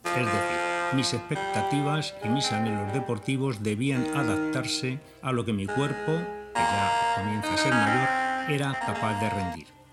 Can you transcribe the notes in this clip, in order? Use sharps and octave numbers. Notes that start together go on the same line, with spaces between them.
F3
F3
G3
G#3
C4
G#3
G3
D#3
G#3
A#3
D#4
D#4
C#4
C4
C4
A#3
G#3
A#3